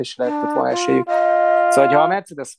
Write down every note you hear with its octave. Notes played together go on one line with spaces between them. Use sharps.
D4
F4
F4 D#5